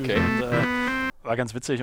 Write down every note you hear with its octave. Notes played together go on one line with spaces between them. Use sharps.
F2 A3
C3 E3
B3
C4